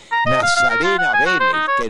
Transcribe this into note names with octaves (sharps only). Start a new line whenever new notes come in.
A#5
D#5
F5
F5
A#4
F4
F#5
G#5
F#4
C5
D#4
C#5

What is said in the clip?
Nazarena Vélez, que